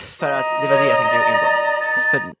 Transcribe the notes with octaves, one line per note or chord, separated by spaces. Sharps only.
D#5 A#5
C#5
D5
A6